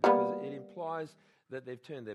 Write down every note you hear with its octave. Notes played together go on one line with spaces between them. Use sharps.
G3 A#3 B3